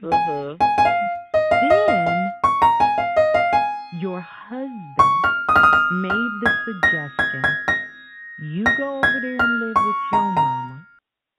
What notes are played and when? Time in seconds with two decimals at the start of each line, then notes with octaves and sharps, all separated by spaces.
0.12 G#5
0.61 G#5
0.78 G#5
0.85 F5
1.34 D#5
1.51 F5
1.70 D#5
1.88 F5
2.06 F5
2.44 C#6
2.62 A#5
2.80 G#5
2.98 F5
3.16 D#5
3.34 F5
3.53 G#5
4.99 C#6
5.24 F6
5.49 D#6
5.56 F6
5.63 D#6
5.73 F6
6.10 F6
6.46 G#6
6.83 A#6
7.19 G#6
7.44 G#6
7.68 A#6
8.66 A#6
9.03 G#6
9.39 F6
9.76 C#6
10.13 A#5
10.37 A#5